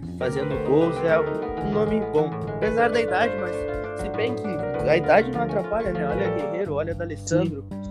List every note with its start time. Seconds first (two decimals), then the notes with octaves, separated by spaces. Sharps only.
0.21 G4 A#4
0.33 C4 A#4
0.42 B4
0.50 A3 C5
0.66 D#4
0.81 G4 B4
0.96 C4
1.04 A4
1.11 A3 A#4
1.26 D#4
1.42 B3
1.57 E3
1.72 A2
1.86 G#3
2.02 B3
2.18 E3
2.32 A2
2.47 G#3
2.62 A3 B4
2.78 D4
2.92 A3
3.08 F4
3.23 A3 C5
3.38 D4
3.53 A3
3.68 F4
3.84 D4
3.99 F#3
4.14 A2
4.29 B3
4.44 D4
4.59 F#3 A#4
4.74 A2 B4
4.89 B3
5.03 F4 A#4
5.19 A3
5.34 F3
5.49 C#4
5.64 F4
5.80 A3
5.95 F3
6.09 C#4 B4
6.18 A#4
6.25 G3 A4
6.40 A#3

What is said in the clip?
Fazendo gols. É um nome bom. Apesar da idade, mas se bem que a idade não atrapalha, né? Olha Guerreiro, olha D'Alessandro.